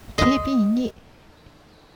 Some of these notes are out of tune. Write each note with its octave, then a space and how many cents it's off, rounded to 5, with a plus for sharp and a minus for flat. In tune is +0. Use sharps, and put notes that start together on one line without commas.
D#5 +5 C6 -15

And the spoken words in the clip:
警備員に